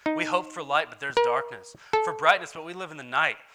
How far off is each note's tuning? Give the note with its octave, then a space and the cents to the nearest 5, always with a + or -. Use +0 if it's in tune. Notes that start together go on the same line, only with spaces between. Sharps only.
D#4 +0
A#4 +35
A4 -15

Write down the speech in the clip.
We hope for light, but there's darkness. For brightness, but we live in the night.